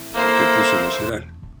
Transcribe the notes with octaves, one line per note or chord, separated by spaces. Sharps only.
A#3 E4 A4 C5